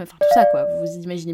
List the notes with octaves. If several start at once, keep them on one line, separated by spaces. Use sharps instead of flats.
D5
F5
D5